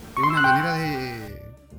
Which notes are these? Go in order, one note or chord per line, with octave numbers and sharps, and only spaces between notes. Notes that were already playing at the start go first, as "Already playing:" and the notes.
C#6
C6
E6
F#6
G5